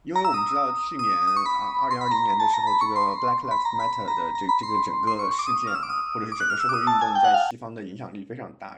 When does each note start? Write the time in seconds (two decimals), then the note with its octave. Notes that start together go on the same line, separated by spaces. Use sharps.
0.16 A#5
0.25 E6
0.34 D#6
0.99 D#6
1.27 D#6
1.37 C#6
1.46 B5
1.91 C6
2.01 B5
2.11 A#5
2.40 A5
2.54 A#5
2.67 B5
2.81 C#6
2.96 C6
3.51 B5
3.65 A#5
3.80 B5
4.08 A#5
4.35 A#5
4.49 B5
4.63 C6
5.07 C6
5.19 C#6
5.31 C#6
5.39 D6
5.47 D#6
5.67 F6
5.75 E6
5.83 D6
5.90 D#6
6.32 D6
6.40 F#6
6.50 F6
6.60 E6
6.69 D6
6.74 D#6
6.87 A5
7.01 G#5
7.15 G5
7.24 F#5
7.34 F5